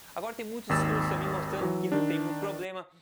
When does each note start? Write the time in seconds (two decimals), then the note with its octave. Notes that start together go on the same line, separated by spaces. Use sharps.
0.69 G#1 D#2 E6 A6
1.61 E3 F#3
1.92 D#3 D4